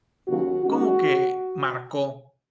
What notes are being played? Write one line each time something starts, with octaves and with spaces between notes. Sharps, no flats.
D#2 C#3 F#3 F#4
D#2 D#3 G#3 C#4 F#4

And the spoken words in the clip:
como que marcó